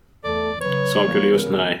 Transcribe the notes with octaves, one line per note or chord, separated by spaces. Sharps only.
E2 A3 A4 D5
C#3 F#3 B4 C#5
E3 A#3 B3
C#3 A#4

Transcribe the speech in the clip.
Se on kyllä just näin.